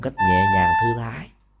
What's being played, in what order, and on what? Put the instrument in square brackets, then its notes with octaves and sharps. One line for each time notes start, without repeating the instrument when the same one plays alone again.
[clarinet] A5